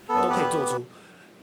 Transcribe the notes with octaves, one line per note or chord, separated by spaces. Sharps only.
B3 A4
G4 B4
B3